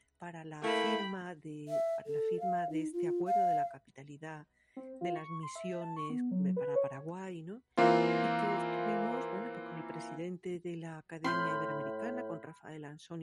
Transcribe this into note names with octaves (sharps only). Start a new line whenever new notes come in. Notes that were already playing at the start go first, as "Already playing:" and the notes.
A3 A#3 E4 G5 B5
E5
A4
F5
D#4
F4
F5
C4
F4
C#6
C6
E5
A5
C#6
B3
F#3
B4
C#5
E3 A#3 C4 F4
A2 C4 B5 C6 F6 G6